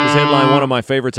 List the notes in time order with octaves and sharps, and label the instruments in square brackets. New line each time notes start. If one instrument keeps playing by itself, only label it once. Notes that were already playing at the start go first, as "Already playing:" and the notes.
Already playing: [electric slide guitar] D3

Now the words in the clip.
His headline, one of my favorites.